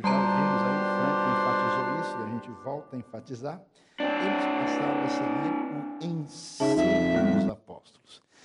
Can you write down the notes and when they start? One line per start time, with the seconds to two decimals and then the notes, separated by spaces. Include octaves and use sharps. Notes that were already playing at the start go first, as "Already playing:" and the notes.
0.04 B2 G3 D4 F4 G4 C5 A5 A#5
4.00 C4 D4
6.60 C#3 D#4 E5 A5
6.76 F2 E5
7.15 G3 G#3 B3